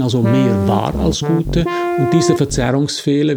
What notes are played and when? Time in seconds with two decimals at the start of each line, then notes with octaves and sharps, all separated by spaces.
0.24 G3
0.93 C#2
1.21 D3
1.45 F#1
1.66 F4
2.49 F1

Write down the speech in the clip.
also mehr wahr als gute und dieser Verzerrungsfehler